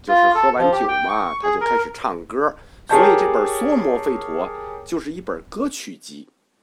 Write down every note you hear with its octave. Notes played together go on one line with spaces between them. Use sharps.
F4
A4
F3
G4
G5
C#6
G#4
A#4
G4 G#4 A#4 C#5 A5 G6